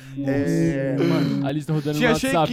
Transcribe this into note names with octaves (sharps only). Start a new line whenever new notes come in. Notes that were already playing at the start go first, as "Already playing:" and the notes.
C#4
E3
C#3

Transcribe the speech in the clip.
É, mano, A lista rodando Tinha no WhatsApp.